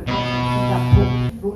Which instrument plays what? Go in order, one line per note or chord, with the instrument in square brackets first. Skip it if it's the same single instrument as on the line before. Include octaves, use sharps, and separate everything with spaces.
[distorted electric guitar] B2 B5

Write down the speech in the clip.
בתוך היחידה פה, והוא